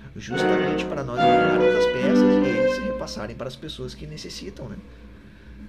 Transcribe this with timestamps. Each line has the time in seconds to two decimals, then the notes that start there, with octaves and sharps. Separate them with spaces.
0.32 D#3 F#3 A3 C4 F#5
1.16 D#3 F#3 B3 D4 F5
1.58 B4
2.00 G3 B3 D4
2.42 C5